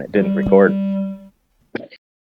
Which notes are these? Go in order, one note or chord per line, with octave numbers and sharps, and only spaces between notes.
G3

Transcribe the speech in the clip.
it didn't record.